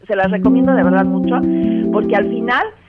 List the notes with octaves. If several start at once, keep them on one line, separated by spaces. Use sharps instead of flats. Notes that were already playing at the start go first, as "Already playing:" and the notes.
F#3
C4
F#3
F#3
F#3
E4
E4
A3
G4
G4
G4